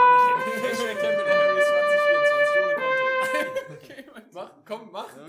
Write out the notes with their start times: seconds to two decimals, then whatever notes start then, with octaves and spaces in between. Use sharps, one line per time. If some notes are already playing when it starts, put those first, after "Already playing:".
Already playing: B4
0.37 C5
0.97 D5
1.27 D5
1.58 D5
2.78 C5